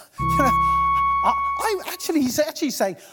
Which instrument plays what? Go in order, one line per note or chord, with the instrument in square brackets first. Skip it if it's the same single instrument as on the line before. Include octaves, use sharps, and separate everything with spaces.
[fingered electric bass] C2 E3 [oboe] C#6